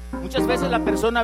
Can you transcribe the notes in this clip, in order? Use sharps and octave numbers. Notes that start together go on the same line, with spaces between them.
C4
F3 D#4 G4
D4 F4
F3 D4
D#4
C4 D#4 G4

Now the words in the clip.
Muchas veces la persona